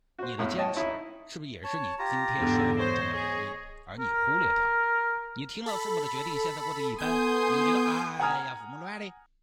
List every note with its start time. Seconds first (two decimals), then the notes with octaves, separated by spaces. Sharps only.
0.19 F#4 C5
0.38 A1 E2 A2
0.57 C#5 D#5 G5 A5
0.75 D#4 E4 C#5
1.64 C#5 A5
1.99 F4 G4 A#5
2.37 E2 G#2 D3
2.78 C5 C#5 D#5
3.16 G#4
4.00 A#4
5.66 A4 B5
6.99 B3 A4 G#5 C6 D#6 G6
8.20 F#5 G#5 A#5 D#6 F6 G#6